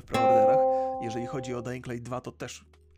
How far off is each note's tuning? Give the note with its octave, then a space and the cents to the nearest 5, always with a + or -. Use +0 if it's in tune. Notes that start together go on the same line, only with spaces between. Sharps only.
C4 +0